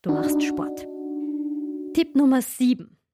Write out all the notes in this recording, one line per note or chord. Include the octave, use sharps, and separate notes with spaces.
D4 D#4 F#4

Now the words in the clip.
Du machst Sport. Tipp Nummer 7